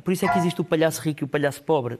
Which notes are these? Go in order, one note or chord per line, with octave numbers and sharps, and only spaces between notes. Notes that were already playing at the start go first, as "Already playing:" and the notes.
F5 G#5 A5 B5 C#6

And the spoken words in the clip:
Por isso é que existe o palhaço rico e o palhaço pobre.